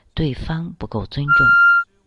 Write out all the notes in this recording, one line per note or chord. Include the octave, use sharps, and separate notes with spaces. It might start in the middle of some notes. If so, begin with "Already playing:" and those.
F6